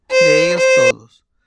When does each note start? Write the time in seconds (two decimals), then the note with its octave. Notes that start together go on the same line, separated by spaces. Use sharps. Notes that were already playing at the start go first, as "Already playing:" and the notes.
0.10 C5
0.56 C5